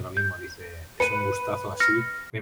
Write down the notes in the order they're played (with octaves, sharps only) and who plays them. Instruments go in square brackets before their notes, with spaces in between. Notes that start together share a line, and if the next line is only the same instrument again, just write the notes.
[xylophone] G6
[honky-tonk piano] B4 [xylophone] C#7 D#7
[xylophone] F6 A#6 C#7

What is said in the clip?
lo mismo, dice, es un gustazo así, me